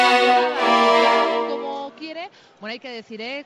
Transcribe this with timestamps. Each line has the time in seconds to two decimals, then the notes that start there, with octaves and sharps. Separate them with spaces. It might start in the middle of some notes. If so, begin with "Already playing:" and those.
Already playing: B3 F#4 F#5
0.57 A#3 E4 G4 D5